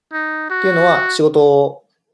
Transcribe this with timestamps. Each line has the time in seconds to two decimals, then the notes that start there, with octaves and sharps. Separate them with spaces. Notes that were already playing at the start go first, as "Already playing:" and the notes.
0.13 D#4
0.50 F#4